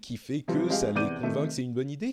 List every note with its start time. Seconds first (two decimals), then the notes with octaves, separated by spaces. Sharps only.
0.48 C3 E3 F3 G3 C4
0.69 F2 G#3 G4 F5
0.95 E2 C3 D5 D6 G6 D#7
1.23 C3 D#3 A3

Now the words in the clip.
qui fait que ça les convainc que c'est une bonne idée?